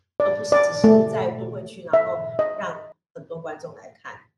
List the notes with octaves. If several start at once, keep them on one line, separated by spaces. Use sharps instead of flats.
D5
D5
A3
E5
D#5